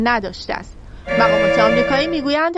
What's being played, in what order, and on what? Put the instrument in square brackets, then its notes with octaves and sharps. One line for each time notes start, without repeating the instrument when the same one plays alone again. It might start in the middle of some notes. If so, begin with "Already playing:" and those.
[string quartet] E3 C#5 F5 [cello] A#3 D5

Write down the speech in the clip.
نداشته است. مقامات آمریکایی می‌گویند